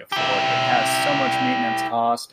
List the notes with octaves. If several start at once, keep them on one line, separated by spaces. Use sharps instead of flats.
E4 G4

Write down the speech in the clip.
afford. It has so much maintenance cost,